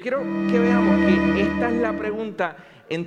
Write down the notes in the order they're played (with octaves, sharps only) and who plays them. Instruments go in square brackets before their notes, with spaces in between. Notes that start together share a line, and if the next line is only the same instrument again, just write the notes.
[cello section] D#2 G3 D4 E4 B4 D#5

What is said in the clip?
quiero que veamos que esta es la pregunta en